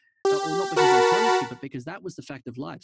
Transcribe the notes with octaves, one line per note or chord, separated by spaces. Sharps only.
G4
F#4 A#4 F#5 A5 B5